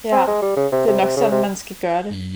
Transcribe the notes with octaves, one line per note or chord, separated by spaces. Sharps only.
C4
G#3
G3
C#3
C3
C3
C3
C#3
C3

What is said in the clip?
Ja, det er nok sådan, man skal gøre det.